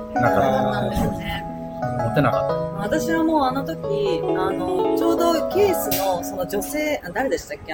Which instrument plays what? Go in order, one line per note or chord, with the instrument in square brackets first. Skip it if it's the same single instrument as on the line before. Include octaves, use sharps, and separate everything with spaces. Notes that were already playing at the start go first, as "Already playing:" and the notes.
Already playing: [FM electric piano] A3 B4 D#5
C#4 F#5
E5 G#5
G#3
G#3
E3
B3
C#3 D#5 F#5
E5 G#5
C#3
C#5 E5
E3 B4 D#5
A3
B3
E3
D#3 A4 C#5
G#4 B4
D#3
F#4
E4 G#4
C#4 E4
F#4
A4
C#4 E4 G#4
A4 C#5
B3 B4 D#5
C#5 E5
G#3 D#5 F#5
E5 G#5
C#4 D#5 F#5
C#4
C#4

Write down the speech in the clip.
な、なかっ。た。持てなかったよ。私はもうあの時、あの、ちょうどケースの、その女性、あ誰でしたっけ？